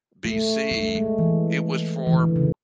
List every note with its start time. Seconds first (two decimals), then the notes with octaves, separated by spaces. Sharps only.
0.25 A3
0.72 A3
0.89 A3
0.95 G#3
1.19 E3
2.07 E3
2.13 D3
2.36 C#3